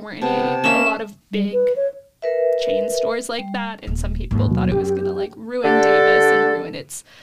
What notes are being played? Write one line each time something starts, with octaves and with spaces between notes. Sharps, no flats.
C3 B3 A5
A#3 C#4 D#5 E5 E7
G3
B4
C#5
A#4 B4 E5
G3
D#1
D#2 G#2 E3
B2 F#3
F#2 G4
D3 D4 G4 A4